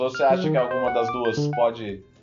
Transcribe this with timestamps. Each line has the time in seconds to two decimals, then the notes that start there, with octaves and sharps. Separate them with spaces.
0.15 F6
0.30 F#3
0.44 D#3
0.58 D#5
0.71 C5
0.88 F#5
1.09 D6
1.25 G6
1.37 D3
1.53 F#5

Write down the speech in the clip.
Ou você acha que alguma das duas pode